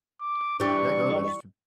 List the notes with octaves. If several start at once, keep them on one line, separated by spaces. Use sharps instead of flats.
D6
E3 G3 D4 C#6